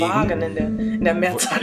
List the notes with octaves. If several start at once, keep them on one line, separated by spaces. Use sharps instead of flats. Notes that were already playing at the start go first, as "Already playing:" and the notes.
G2
A3
A3
G#3